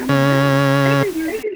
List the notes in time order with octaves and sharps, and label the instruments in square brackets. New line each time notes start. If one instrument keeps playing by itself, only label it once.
[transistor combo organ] C#3